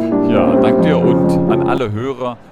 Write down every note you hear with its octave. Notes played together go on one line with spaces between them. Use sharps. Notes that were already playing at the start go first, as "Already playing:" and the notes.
Already playing: A#2 E4
G3 D4
A#2 C4
C#4
G3 C4
F2
C#3 F3
F2
C#3 F3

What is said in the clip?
Ja, danke dir und an alle Hörer,